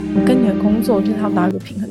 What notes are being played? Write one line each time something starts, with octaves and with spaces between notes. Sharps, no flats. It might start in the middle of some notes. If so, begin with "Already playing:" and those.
Already playing: F3 G#3 D#4 G4
G3